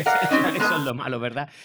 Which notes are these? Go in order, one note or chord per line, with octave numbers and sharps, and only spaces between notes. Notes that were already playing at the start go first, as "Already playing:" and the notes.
A#4 D5 F5 F#5
C4 C#4 D#4
G#3 B3 A4